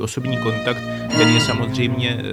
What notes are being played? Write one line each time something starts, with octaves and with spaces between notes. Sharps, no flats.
A#1 D#5
A#2 D#3 B5 F6
G#1 C3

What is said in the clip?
osobní kontakt, ten je samozřejmě,